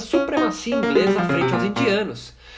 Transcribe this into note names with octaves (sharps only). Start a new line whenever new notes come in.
C#4
D#4
C#4
A#3
G#3
G3
F3
C#3
C3
A#2
A#2